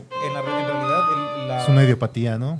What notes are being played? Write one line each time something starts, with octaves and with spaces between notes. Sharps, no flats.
C5
D4
D#6
D5
D5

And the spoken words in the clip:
en, la, en realidad el, la- Es una idiopatía, ¿no?